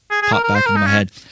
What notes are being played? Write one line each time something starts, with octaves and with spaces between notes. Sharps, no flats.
G#4
G#4
A#4
A#4
C5
A#4
D#4
C#4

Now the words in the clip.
popped back into my head.